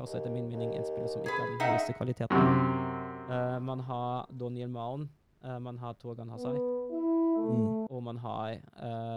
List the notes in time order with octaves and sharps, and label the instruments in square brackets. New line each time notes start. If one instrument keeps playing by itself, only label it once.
[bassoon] D#2
D#2
[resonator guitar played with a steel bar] G#4 B4
[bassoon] G#3 [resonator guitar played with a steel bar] D#4 E5 F#5
[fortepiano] F#2 C3
[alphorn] B3
E4
A3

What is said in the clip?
Også etter min mening en spiller som ikke har den høyeste kvaliteten. Man har Daniel Maun. Uh, man har Torgan Hasai. Mm. Og man har